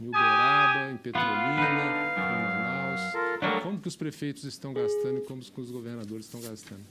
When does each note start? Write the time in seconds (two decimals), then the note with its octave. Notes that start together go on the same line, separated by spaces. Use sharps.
0.14 G4 G#5 D#6
1.15 B3 F4 F#5
1.33 F5
1.57 D3 D#4 B4
2.17 F#2
3.14 F4 A4 A#4
3.42 F#3 G3 A3 A#3 D4
4.76 G#4